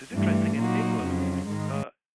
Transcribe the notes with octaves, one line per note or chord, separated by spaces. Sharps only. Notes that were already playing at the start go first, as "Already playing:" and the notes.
G2 E3 A3
A#2 F#3 A#3 D#4 F#4
F2 C#3 F#3
G#2 D#3 G#3